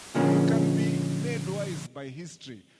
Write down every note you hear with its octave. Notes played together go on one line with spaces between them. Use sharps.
A#2 D3 F3 G#3 A#3 C#4